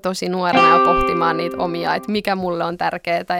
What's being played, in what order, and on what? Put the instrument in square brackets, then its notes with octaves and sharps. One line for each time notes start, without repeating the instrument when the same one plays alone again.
[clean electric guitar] C4 G4